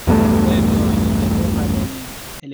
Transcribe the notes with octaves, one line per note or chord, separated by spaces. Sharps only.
B1 E2 G2 A3